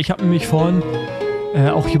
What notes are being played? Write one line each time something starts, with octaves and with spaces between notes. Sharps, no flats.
G#2
A#3
D#3
B2
G#5
F#3
G#4
D#3
E4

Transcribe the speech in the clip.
ich habe mich vorhin äh, auch hier